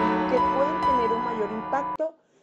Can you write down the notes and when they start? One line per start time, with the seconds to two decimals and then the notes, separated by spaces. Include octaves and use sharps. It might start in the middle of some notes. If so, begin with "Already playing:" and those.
Already playing: D#2 D#3 F#3 A3 B5
0.37 B5
0.83 B5